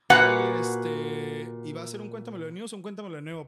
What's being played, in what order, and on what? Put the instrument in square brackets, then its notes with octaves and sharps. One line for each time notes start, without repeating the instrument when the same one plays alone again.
[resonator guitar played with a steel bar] A#2 F#4 B4 F#5